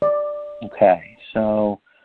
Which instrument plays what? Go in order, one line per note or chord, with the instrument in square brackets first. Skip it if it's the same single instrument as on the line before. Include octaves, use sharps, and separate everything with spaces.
[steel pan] D5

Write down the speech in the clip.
okay, so